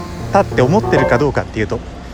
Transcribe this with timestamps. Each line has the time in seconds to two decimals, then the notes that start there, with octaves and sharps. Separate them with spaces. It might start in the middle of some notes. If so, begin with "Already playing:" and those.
Already playing: F3 F4
0.20 A#2
0.51 A#2
0.83 F3 F#4
0.97 C5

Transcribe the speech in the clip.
たって思ってるかどうかっていうと